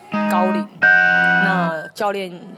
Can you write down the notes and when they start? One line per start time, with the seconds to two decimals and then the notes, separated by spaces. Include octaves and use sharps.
0.14 G#3 D#4
0.83 F3 D#5 F#5 G6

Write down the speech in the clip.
高龄，那教练